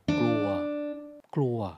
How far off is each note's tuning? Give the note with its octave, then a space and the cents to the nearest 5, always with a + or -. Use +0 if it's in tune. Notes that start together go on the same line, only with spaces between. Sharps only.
D4 +5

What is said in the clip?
กลัวกลัว